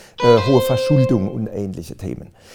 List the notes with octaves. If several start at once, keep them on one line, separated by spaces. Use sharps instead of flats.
B4
C5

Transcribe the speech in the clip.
äh, hohe Verschuldung und ähnliche Themen.